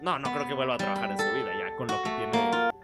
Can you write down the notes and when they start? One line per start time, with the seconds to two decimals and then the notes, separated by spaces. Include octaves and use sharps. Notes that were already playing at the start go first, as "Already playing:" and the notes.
0.25 B3
0.79 G3
0.96 B5
1.19 A4
1.89 F#4
2.05 A3
2.33 A#3
2.52 F4